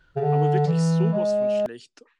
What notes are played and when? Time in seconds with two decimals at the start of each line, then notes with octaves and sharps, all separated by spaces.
0.16 C#3
0.21 D3
0.67 E3
1.13 G#3